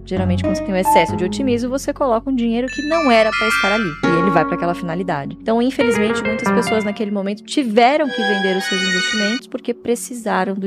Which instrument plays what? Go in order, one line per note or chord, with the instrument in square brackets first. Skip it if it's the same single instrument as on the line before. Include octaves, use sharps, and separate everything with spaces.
[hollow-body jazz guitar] F#2
D#4
A5
G#2
[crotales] A6 E7
D6 D7
E6 F6 B6 C7 D#7
D6 E6 F6 G6 B6 E7
[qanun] C#4 A#4
[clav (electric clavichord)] A#4
G#4
A#3
C5
G3
F5
[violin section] B4 G5 G#6
D#6 F#6 A#6 C#7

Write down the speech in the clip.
Geralmente quando você tem um excesso de otimismo, você coloca um dinheiro que não era para estar ali e ele vai para aquela finalidade. Então, infelizmente, muitas pessoas naquele momento tiveram que vender os seus investimentos porque precisaram do